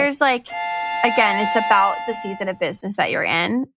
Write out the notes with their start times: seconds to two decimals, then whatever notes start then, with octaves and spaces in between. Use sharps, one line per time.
0.50 F5 A5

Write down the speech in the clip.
there's like, again, it's about the season of business that you're in.